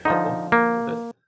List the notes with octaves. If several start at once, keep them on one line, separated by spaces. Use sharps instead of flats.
D3 F3 D#4
A#3